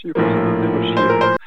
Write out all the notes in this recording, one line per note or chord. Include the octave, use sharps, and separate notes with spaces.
A#1 A2 F3 A#3
C5
A#4
C5